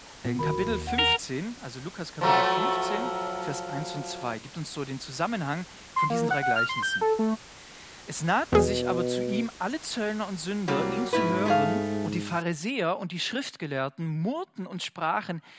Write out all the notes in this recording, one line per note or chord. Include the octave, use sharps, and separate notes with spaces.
A#2 B3
D1 B1 D#3 F#4 A#4 B5
A1
D#2
F#5
A#4
F3 F#3 A3
C6
A#3
F#5
F#5
F6
C6
G6
A4
A3
E2 B2 G#4
C2 F#3 G3 A#3
G#2 B2 E4 B4
A3 G#4 F5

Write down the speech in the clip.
In Kapitel 15, also Lukas Kapitel 15, Vers 1 und 2, gibt uns so den Zusammenhang von diesen drei Gleichnissen. Es nahten sich aber zu ihm alle Zöllner und Sünder, ihn zu hören, und die Pharisäer und die Schriftgelehrten murrten und sprachen,